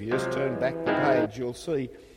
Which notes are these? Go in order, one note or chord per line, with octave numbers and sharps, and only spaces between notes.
C3 F3 F#3 G#3
E3
G#2 D#3 F3 G#3 C4 E4